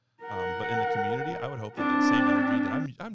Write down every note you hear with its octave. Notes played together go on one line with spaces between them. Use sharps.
A#4 F#5
C4 D4